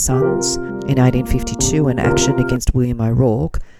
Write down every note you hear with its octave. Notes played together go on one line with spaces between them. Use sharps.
G4
C3 F4 A#4
G3
A#3
C3
C3 F4 A#4